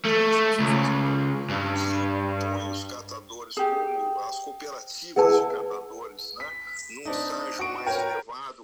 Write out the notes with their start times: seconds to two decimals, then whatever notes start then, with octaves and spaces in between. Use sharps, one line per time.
0.05 A3
0.60 C#2
1.49 G2
3.57 G4 G#4
5.16 E4 G#4 B4 F#5 A5
6.40 B6
7.05 C4 D4 D#4
7.59 F#4 C#6 D7
7.87 A#4 B4 C#5 G5